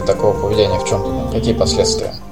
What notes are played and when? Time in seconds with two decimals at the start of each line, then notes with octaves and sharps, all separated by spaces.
0.01 F2 D3 F3 C5
0.19 A#4
0.35 A#4
0.53 C5
0.66 A#4
0.79 G4
0.92 G4
1.05 D2 C3 F3 C4
1.18 A#3
1.32 A3
1.44 A#3
1.58 G4
1.74 A4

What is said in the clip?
такого поведения в чем? Какие последствия?